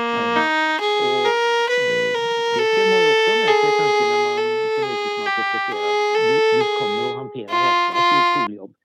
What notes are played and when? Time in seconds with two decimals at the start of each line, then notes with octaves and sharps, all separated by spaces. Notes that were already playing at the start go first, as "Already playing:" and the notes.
Already playing: A#3
0.36 D#4
0.80 G#4
1.25 A#4
1.69 B4
2.14 A#4
2.59 A4
3.47 G#4
4.37 A4
4.82 G#4
5.26 G4
5.71 G#4
6.15 A4
6.60 G#4
7.49 F4
7.94 F4